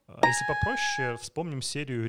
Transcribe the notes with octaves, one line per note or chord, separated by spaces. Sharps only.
G#5 A#5